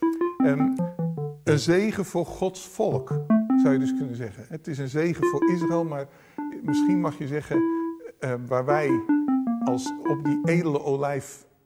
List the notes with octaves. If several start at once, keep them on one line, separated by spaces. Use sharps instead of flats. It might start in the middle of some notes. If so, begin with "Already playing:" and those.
E4
F4
C4
C4
F3
E3
D3
A2
C3
D3
A3
C4
F4
E4
E4
D4
D4
E4
F4
E4
D4
C4
A#3
A#3
C4
D4
E4
D4
E3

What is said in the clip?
En een zegen voor Gods volk, zou je dus kunnen zeggen. Het is een zegen voor Israël, maar misschien mag je zeggen, waar wij als op die edele olijf